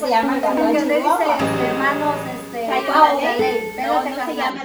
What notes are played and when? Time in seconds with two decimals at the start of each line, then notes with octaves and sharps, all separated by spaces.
0.23 C#4
0.43 D#5
0.57 D#4
1.39 A1 F#3 G#3 C#4 G4 D#5
3.39 A4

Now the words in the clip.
pues, llama El gato de Chihuahua, dice sí. este, hermanos este de ¿eh? ley No, no se llama,